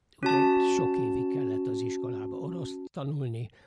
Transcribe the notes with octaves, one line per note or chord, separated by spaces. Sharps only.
C#4 F#4 A5